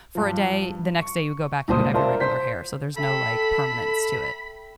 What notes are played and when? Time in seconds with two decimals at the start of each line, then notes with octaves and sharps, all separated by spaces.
0.15 G2 F3
1.00 C#6
1.68 E1 G2 A#2 C5 D#6
1.94 D4 F4 A#4 C5 E5 A5
2.20 C5 G6 B6
2.97 A3 A4 G5 B5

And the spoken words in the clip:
for a day, the next day you go back, you could have your regular hair. So there's no like permanence to it.